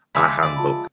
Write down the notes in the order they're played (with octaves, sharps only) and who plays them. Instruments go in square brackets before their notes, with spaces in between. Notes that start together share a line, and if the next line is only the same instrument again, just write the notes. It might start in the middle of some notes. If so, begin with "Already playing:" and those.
[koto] F3 G#3 E4 [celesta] D6 B6
[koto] D5
[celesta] F4 A5 B5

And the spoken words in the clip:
a handbook.